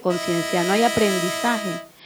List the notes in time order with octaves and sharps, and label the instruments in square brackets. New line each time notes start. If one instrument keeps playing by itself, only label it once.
[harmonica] E4 D#5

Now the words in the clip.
conciencia, no hay aprendizaje